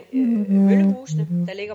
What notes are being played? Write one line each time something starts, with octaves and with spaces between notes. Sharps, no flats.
C4
A#3
G#3
G3
D#3
F3